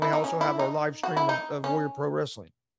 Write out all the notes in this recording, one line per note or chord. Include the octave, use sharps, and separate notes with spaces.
E4
D#4
C#4
E4
D#4
F#4
E4
D#4
C#4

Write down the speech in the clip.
we also have our live stream of, of Warrior Pro Wrestling.